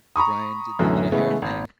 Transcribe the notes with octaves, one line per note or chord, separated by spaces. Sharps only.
A#5 B5 C#6 D#6
B1 F#2 A2 D3 E3 F#3
C#3 E3 G#3 A3 B3
G#1